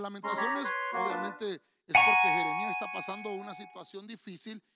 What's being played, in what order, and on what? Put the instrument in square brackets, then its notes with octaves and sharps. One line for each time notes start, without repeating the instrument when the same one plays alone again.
[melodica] G#3 C#4 A#5 C6
G4 C#5 A#5 B5
B4 C#5 C6
A#3 F#4 C6
D4 F4 B4 A5
[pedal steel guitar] F#5 G#5 A#5 C#6